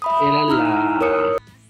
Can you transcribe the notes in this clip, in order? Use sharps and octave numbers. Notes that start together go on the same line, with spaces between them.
E5 B5 D#6
D#4 E4 A#5 E6 F6
A#4 C#5 D#6 C#7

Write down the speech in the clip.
era la,